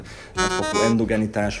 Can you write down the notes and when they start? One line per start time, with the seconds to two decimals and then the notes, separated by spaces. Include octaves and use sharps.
0.38 F#3
0.49 F#3
0.61 D#4
0.73 G#3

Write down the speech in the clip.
nagyfokú endogenitás